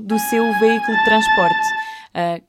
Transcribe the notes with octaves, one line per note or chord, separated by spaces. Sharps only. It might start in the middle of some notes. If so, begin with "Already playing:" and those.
G#5
A5 A6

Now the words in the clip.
do seu veículo de transporte. Uh,